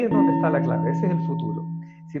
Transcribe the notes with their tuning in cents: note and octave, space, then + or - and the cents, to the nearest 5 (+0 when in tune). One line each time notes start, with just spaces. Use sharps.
E3 +0 C#4 +0 A#5 -45